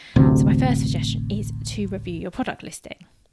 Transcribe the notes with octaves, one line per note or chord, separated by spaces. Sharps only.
D1 A1 D2 C3